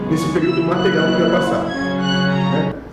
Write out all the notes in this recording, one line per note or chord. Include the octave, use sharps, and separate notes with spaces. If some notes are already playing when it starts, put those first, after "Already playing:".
Already playing: F#2 C#3 G#3 B3
C#6
C#3 F#3 A#3 E4 E6
F#6
C#3 F#3 C#4 G#6
F#6
A#5